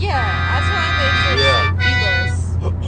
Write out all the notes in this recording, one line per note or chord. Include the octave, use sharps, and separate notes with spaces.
B3 C#4 F4 G4 G5 D#6
D#4 A#4 A5 D6
B4 F#5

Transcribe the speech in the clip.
Yeah, that's what I made sure Yeah. to say, Jebus.